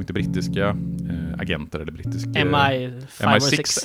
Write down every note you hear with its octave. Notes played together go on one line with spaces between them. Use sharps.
D2 C3 F3 C#4
A#2 C#4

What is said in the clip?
inte brittiska eh, agenter eller brittiska... MI 5 eller MI6 6.